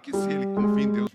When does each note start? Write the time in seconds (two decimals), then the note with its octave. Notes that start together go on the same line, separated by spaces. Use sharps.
0.13 G3
0.57 G#3